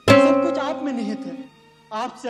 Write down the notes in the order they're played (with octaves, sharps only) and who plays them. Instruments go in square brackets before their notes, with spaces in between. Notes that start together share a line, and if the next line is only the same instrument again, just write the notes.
[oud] C4 C#4